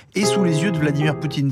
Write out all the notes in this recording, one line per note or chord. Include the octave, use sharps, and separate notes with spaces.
C3 G#4
E3
E2
E1 G4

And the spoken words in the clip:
et sous les yeux de Vladimir Poutine.